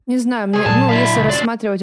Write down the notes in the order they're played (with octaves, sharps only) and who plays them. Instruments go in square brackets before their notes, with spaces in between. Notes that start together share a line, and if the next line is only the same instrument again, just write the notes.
[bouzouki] C3 D#3 G#4 [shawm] G#5
[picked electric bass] A#2 F#3 [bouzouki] D3 [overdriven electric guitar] A5
[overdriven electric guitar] E4 F5 [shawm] B5
[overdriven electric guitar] C#2
[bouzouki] F#3 [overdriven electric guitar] C#4 D5 [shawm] C6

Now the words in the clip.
Не знаю, мне, ну, если рассматривать